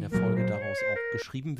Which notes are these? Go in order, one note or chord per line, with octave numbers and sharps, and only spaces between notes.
A#2 F#3 A#3 A#4
C5
C#5
C5
A#4